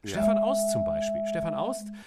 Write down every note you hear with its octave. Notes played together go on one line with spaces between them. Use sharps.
G#3 E5